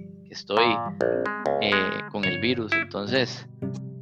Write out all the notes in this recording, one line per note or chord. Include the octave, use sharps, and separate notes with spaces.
A#2
A#1
G#3
C#2
G#3
C#5
E4